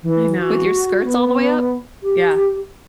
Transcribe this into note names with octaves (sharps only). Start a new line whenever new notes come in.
E3
F#4
B3
G4